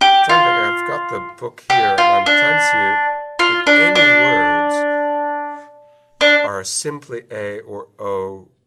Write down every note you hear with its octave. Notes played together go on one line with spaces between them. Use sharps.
G4
F4
G4
F4
D4
F4
D4
D4
D4